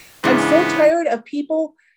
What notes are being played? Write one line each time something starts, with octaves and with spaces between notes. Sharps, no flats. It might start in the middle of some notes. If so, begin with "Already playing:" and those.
G#2 C#3 E3 B3 D4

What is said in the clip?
I'm so tired of people,